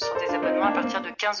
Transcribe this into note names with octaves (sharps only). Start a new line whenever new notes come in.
A#4 D5
A4 C5
D4 F4
C4 D#4
A#3 D4
C4
A#3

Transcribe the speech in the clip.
sont des abonnements à partir de 15